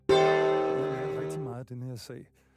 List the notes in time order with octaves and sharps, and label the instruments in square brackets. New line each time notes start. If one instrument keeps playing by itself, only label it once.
[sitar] D#2 A4 C5 [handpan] G4